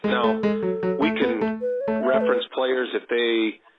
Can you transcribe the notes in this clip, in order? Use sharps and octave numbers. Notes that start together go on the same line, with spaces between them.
G#3 A4
A3
G#3
F#3
F#3
A3
B3
A3
B4
C#5
A3
E5
A3
B4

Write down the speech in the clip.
Now, we can reference players if they